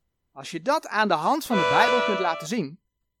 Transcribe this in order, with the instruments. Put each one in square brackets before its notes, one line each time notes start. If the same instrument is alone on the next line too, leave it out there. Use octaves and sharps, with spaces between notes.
[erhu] B4 [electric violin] D5 E5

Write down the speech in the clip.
Als je dat aan de hand van de Bijbel kunt laten zien,